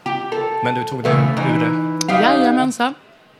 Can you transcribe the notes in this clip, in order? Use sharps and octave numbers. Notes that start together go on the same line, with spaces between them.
G4
A4
C#3 E3 A3
E3 D#4
D#4 G4 F5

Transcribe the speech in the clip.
Men du tog dig ur, ur det Jajamensan.